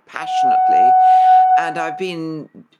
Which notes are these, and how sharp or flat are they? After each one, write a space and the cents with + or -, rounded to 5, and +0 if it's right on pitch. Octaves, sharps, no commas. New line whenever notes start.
F#5 +10